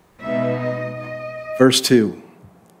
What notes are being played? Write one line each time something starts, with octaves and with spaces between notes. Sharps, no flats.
B2 G#3 B3 D#4 E5
D#5
D#5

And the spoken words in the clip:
Verse 2